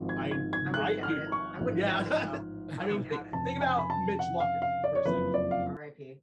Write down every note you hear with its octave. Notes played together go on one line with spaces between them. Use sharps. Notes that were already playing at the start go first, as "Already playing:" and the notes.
Already playing: G#1 G#2 F3
G#6
G#6
G#6
F#6
F6
C#6
A1 G#2 F3
F1 F2 C#3 A5
G#5
B5
A5
F#5
F5
F5
D5
C#5
F#1 F2 F3 B4
D5
F5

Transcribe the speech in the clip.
I, I might be it. wrong. I wouldn't yeah. doubt it, though. I mean, think, think about Mitch Lucker for a second. R.I.P.